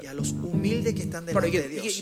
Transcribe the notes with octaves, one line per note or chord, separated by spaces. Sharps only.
G1 D2
F2 G#2 D#3 G3
C2 G2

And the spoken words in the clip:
y a los humildes que están 바로 delante 이게, de 이게 Dios.